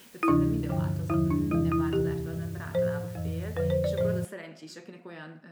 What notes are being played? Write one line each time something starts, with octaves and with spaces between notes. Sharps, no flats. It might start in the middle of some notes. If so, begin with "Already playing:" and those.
E4
D2 C3 E3 D4
G2 D3 F3
E2 D3 F3 E4
D4
E2 C3 E3 E4
E4
D2 C3 E3 G4
G2 E3
A2 F3 C5
F2 E3
F2 D3 F3 B4
C5
D5
A2 F3 C5